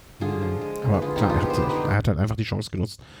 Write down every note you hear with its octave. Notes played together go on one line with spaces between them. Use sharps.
D3 F4 G#4
F3
G#3
D3
B4
D3 F4 G#4
D#4 G4
F3
F4 G#4
B3 G4 B4
C5
G4 B4
D3
D#4 G4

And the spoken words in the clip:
Mm, Aber klar, er hatte, er hat halt einfach die Chance genutzt,